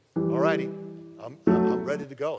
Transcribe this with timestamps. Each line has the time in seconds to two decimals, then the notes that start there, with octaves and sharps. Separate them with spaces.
0.16 E3 G3
1.47 F#3 A3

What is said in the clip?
All righty, I'm, I'm ready to go.